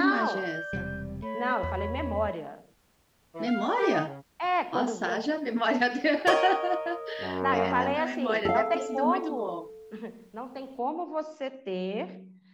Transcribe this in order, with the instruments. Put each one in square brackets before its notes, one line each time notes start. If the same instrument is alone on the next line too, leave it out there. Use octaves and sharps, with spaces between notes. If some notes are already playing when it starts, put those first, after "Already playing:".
[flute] D5 [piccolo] G6
[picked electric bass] E1 C3 G3
[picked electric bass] A3 [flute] C#5 [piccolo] B5
[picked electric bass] E2
[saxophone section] E3
F5
D5
G4
D#4
C#3
[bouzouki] A#4 C#5 D#5
[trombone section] F#2
[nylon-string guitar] A4 F5